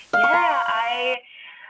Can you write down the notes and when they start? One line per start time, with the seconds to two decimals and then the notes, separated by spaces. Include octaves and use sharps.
0.13 F5
0.23 C#6
0.33 A#5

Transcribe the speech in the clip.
Yeah, I